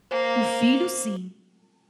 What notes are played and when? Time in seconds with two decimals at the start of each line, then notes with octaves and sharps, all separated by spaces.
0.11 A#3 C5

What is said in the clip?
O filho, sim.